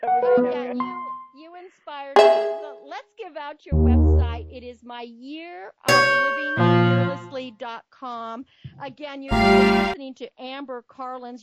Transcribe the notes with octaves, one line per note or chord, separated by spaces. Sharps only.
F#5
B4
B3
C6
G#4 E5
D#2
C#5 G6
A#2 F3
G#1 G3 A3 F4 G4 F5 A#5